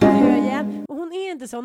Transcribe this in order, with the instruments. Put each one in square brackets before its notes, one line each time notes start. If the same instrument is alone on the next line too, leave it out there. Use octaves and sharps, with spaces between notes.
[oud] G#3 [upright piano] C#4 F4
[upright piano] B3 D4